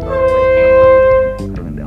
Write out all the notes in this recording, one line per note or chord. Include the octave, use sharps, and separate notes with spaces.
C5